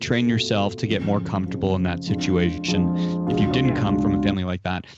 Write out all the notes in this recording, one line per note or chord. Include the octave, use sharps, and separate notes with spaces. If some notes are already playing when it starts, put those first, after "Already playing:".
Already playing: B2 A3 F4
B2 A3 F4
F2 C#3 F3
F2 C#3 F3
F2 F3 G#3 D4 F4
F2 F3 G#3 D4 F4
C#2 B2 G#3 D4 F4
C#2 B2 G#3 D4 F4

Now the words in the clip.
train yourself to get more comfortable in that situation if you oh, didn't oh, yeah. come from a family like that.